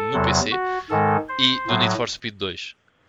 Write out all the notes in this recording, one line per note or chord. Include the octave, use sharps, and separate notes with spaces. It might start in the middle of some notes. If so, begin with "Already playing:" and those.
Already playing: A4
E2 C3 F#3
F#4
G#2 D#3 G#3 A4
C5
A2 F#3